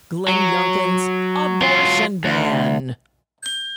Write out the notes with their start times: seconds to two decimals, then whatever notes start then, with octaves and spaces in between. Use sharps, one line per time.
0.28 F#3
1.62 F#3 F4
2.25 D2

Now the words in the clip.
Glenn Youngkin's abortion ban.